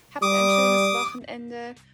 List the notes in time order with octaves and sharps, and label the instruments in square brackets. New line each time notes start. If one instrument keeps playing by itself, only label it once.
[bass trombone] G3 [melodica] D6 D#6